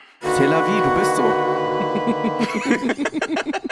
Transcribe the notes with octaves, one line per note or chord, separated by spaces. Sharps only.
D3 D#3 A#3 F#4 B4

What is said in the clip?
C'est la vie, du bist so.